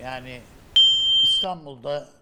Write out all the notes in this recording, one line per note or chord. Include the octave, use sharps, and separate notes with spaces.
G7